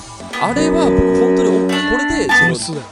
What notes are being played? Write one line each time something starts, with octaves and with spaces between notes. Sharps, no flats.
B3
F#2
A3 D4
B3 A5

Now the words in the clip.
ああれは僕本当にお、これで、その、